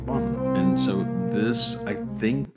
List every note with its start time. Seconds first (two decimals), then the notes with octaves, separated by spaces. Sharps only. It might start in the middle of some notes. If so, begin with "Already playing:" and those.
Already playing: C2 A#2
0.10 A#3
0.37 C4
0.94 A#3
2.07 C2 C3 G#3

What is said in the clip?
fun. And so this, I think